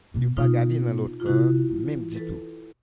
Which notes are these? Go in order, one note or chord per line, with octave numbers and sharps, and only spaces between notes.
B2
B2 D#4 F4
F4
C3 E4 F#4
E3
A4 B4